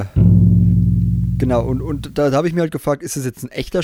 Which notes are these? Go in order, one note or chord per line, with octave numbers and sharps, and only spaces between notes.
B1 G#2 B2 F3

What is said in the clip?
Äh, genau, und, und da, da habe ich mir halt gefragt, ist es jetzt ein echter